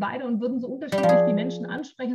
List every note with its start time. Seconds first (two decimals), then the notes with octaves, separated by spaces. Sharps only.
0.92 G3
0.98 G4
1.03 F3
1.09 G#4